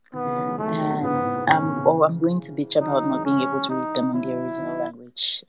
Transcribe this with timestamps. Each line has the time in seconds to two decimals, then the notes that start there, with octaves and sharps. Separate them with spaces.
0.13 B2 D#3 B3
0.25 C#3 E3
0.36 D#3 F#3
0.47 E3 G#3
0.58 D#3 F#3 A3
0.69 D#3 F#3
0.80 D#3 F#3
0.91 B2 D#3
1.02 A2 C#3 B3
1.14 G#2
1.24 A2
1.35 G#2 B2
1.47 A2 C#3 C#4
1.62 B2 D#3
1.76 C#3 E3
2.80 D#3 F#3 D#4
2.91 D#3 F#3
3.03 D#3 F#3
3.14 E3 G#3
3.25 C#4
3.69 D#4
4.13 D#3 F#3 E4
4.58 D#3 F#3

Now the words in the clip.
and I'm oh I'm going to bitch about not being able to read them on the original language.